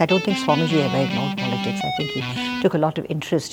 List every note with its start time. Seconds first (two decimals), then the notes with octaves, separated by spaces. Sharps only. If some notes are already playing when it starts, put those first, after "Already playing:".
0.09 A4
0.30 C4
0.49 B3
0.70 F#3
1.10 G3
1.38 G3
1.81 F#5
2.00 G#4
2.21 B2
2.36 B3